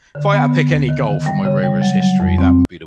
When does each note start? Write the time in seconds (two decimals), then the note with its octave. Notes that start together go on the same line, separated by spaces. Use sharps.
0.15 D3
0.33 B3
0.51 D3
0.71 D#2
0.89 D#3
1.08 D#3
1.26 G3
1.45 C#3
1.63 G3
1.82 F#3
2.00 F#3
2.20 F2
2.38 C4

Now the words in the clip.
If I had to pick any goal from my Rovers history, that would be the